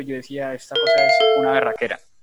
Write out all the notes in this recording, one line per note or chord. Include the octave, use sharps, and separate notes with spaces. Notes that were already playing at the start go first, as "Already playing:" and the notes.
A#4
E5
F5
F5
A4